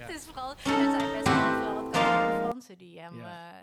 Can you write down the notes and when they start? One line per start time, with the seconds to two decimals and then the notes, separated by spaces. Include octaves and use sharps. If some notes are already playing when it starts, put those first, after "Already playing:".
0.65 C#4 D#4 A4
1.00 D#4
1.26 A3 C4 E4 F#4 G4 B4
1.94 F3 G#3 A#3 D#4 D5 F5